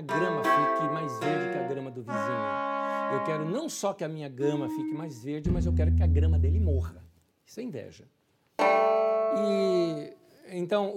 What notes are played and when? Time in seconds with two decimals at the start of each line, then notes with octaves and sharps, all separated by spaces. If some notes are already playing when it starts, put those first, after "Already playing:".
0.09 G3 A3
0.44 A3 C4 E4 G4
1.21 F#3 A#3 F4
2.10 G#3 C#4
4.40 D#4
5.45 E2 B3
8.59 G3 A3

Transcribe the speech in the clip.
grama fique mais verde que a grama do vizinho. Eu quero não só que a minha grama fique mais verde, mas eu quero que a grama dele morra. Isso é inveja. E então